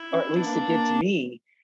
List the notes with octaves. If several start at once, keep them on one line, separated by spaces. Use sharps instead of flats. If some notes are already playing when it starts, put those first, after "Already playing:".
Already playing: E4
C#4
B3 D4
A#3
A#3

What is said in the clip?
or at least it did to me.